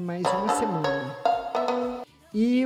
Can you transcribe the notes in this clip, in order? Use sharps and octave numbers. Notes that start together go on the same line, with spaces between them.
G3 C#5 B5
F3 D4 A4
C#5
F5
B3 E5
B3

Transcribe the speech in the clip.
mais uma semana. E